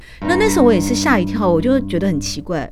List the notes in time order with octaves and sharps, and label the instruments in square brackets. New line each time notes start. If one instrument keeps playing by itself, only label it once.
[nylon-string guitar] G2 D#4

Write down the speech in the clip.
那那时候我也是吓一跳，我就觉得很奇怪。